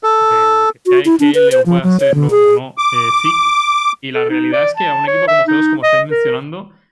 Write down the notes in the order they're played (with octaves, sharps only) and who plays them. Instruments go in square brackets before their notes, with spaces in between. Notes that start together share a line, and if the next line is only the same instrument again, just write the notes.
[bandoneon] A4
[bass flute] F#4
E4
D4
B4
C5
F3
F#3
C#5
D3
G#4
[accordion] D6
[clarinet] A4
D#4
D5
A5
C#5
E5
D#4
D#5
A#4